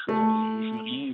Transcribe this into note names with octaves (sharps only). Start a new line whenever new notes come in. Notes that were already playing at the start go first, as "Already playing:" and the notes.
A3